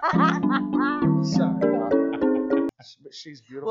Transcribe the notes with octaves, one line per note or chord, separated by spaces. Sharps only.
F3 G#3 C#4 F4
G3 B3 D4
B3 D4 F4
D#3 G3 C4 E4
F3 G#3 C4
A#3 D4 G4 A#4 D5
C#4 E4 A4 C#5
C4 D#4 G#4 C5
C#4 E4 G#4 C#5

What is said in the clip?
sorry. God. But she's beautiful.